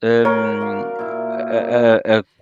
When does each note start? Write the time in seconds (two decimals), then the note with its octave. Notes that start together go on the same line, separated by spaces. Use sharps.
0.25 A#4 C#5
0.60 F#4 D5 F5
0.99 A#2 E4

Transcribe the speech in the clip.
um, a, a, a